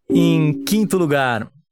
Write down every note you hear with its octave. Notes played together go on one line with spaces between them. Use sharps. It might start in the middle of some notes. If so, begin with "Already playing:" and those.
C#4 E4 G4